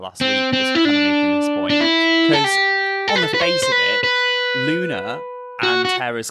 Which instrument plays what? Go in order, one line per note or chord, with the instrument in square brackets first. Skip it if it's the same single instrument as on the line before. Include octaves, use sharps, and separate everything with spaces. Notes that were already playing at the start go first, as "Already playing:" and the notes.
[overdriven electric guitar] C4
C4
E4
D4
D4
E4
A4
G4
A4
B4
A4
B4
C5
C5
B4
B4
F#4
F#4